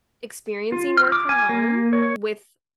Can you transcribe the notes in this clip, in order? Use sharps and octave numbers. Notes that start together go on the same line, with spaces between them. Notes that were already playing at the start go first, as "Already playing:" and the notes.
F4
F6
D6
G#5
A#3
C#5